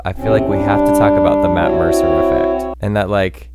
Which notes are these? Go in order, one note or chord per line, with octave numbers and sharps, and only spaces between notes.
D#2 A2 C3 C4 C#4
G3 D4
C4 E4 F#4 C#5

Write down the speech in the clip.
I feel like we have to talk about the Matt Mercer effect, and that like